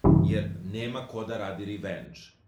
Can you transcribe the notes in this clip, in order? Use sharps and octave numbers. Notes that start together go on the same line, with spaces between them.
A#1 G2 C#3 E3